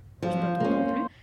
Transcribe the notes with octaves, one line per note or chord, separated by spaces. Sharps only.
F3 C5
A#3 C#4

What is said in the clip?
elle abuse Mm. pas trop non plus.